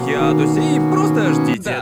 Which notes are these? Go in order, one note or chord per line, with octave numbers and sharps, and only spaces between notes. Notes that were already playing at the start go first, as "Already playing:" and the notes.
Already playing: B2 A#3 C#4 F#4
D#3
B2 A#3 C#4 F#4
B2 A#3 C#4 F#4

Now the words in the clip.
в хиатусе, и просто ждите, Да.